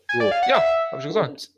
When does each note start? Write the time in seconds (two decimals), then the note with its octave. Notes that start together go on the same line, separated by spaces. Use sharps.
0.09 G#5
0.20 D5
0.31 F5
0.43 F#5
0.54 E5